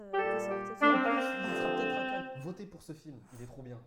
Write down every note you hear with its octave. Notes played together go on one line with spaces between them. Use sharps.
G4
A#2 G3 A4
G4
D4
C4
A#3
C4
G2 D3 F3 A3